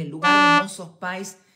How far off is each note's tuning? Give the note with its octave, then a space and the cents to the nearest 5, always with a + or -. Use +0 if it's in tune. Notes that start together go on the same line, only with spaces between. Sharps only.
D4 -15